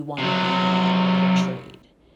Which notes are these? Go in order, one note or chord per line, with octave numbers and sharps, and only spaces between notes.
C3 F#3